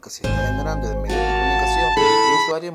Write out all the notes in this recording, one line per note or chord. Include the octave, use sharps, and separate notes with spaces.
G#1 C5 G#5
A#3 F4 F#4 A5
E3 G#4 A4 B5